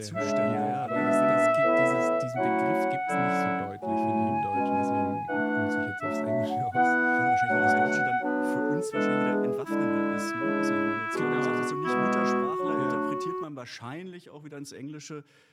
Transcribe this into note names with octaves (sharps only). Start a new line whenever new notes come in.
C#3 G#3 D4 E5
F#5
B2 G#3 B3 D4 E5
A2 E3 B3 E4
F#3 A3 C#4 E4 F#5
D3 F#3 C#4 E4
F#3 A3 E4 G#5
B2 G#3 C#4
E3 A3 D4 F#5
F#3 A3 D4 E5
E5
F#5
E3 B3 E4 F#5
B2 F#3 A3 D4
F#3 B3 D4 B4
A4
E3 G#3 B3 D4 A4
G#4
D3 G#3 D4 E4
C#3 G#3 D4
B2 G#3 B3 D4 F#4
B2 G#3 B3 E4
F#3 A3 D4